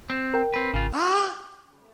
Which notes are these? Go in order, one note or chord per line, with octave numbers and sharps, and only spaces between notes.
C4
A#4 G5
C4 B4
G#1 C#3 F4